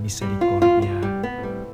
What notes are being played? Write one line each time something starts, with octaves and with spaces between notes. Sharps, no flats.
G3
F4
F4
F4
G3
B3
G3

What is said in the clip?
misericordia.